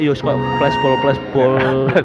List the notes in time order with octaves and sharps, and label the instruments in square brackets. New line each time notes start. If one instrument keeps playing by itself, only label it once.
[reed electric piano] C2 B3 G#4 [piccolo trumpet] A#5